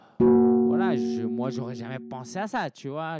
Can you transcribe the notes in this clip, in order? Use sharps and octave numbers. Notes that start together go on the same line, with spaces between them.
A#3 F#4